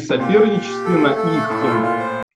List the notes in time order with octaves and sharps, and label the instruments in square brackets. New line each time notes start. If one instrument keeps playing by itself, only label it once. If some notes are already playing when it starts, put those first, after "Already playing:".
[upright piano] C3
[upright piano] A#2 [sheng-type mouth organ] G4
[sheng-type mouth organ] G4
G4
G4
A4
A3
A4
A3
[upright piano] A2 [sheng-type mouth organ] A4
[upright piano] A#2
[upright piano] A2 [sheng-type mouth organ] F4
[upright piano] A#2 [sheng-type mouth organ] F4
[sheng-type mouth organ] C5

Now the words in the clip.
соперничестве, на их эм,